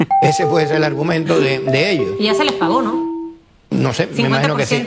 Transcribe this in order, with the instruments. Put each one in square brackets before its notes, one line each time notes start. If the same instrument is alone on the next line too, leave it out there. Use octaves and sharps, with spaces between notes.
[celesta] G5
A4
E4
E4
G4
E5
G4
G4
E4
E4